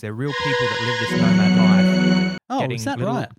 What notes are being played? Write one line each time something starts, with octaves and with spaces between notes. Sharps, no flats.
B4 A#5 C6 G#6 A#6
E2 F#3 F#6 C#7